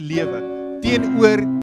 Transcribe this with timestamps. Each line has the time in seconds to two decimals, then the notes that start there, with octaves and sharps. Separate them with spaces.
0.12 C#4 F#4 D5
0.85 C3 C4 E4 F4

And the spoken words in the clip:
lewe teenoor